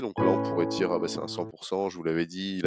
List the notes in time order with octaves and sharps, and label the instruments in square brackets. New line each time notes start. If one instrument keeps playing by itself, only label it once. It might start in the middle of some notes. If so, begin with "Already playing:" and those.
[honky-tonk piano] A2 [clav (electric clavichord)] C#4 B4 G#5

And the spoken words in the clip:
Donc là, on pourrait dire, ah bah, c'est un 100%, je vous l'avais dit, il